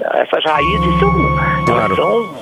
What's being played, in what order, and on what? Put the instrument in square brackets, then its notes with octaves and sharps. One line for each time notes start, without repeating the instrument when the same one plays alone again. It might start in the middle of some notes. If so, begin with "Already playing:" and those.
[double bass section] C#2 D#3 F3 [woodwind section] C#6